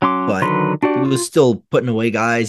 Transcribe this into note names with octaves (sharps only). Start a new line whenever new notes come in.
F#3 C#4 C6 D6
D3 D#3 F#3 B4 C6
D4 F#4 G4 D5
F4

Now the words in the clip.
but he was still putting away guys.